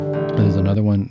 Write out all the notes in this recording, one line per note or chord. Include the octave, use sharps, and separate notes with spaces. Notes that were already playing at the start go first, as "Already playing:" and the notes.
Already playing: G2 D3
A1
A1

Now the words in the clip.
there's another one.